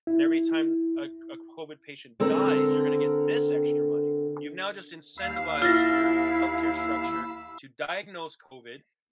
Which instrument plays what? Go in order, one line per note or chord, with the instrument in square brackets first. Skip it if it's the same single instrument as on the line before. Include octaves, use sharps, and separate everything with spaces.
[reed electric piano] E4
[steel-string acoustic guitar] D3 C4 A4 A#4
[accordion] D#2 F5 [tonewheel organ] B5 E6
[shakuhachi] E4 [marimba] F4 A6 A#6